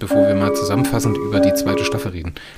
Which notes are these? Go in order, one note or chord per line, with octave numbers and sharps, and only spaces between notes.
C#4 D5
F4 G#4
C#4
F4 G#4
C#4 D5
F4 G#4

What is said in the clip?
bevor wir mal zusammenfassend über die zweite Staffel reden.